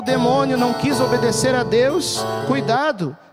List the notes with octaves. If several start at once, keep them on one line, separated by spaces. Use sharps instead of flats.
B1 D3 E3 E5 G#5
A#3 C4 D4 A#4 E5 F#5
C#2 A#2 A3 B4 A5 A#5
F4
A2 E4 F#4 G4 C#5
C#3